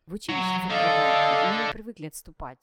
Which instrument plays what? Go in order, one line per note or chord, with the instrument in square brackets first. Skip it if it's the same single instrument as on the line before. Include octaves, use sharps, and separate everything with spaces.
[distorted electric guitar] F#3
[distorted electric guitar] D3 D5 [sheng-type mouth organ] A4 D#5 F5